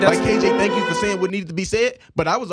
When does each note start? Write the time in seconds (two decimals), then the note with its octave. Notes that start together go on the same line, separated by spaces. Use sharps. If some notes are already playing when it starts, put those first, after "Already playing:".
Already playing: F#3 A3 C4 A4
0.42 A#4
0.72 B4